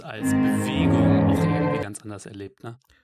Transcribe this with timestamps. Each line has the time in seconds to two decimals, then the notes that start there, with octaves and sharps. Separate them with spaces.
0.18 G#2 D#3 C4
0.73 E2 G#2 C#4
1.32 G#2 D3 C5